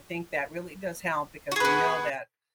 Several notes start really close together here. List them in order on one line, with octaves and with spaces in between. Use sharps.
F#4 G#4 B4 B3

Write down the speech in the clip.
think that really does help because we know that